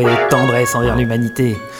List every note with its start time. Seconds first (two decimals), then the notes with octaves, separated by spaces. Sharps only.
0.03 F#4 G#4 A#4 D5 E5 F5
0.34 C#5
0.83 B1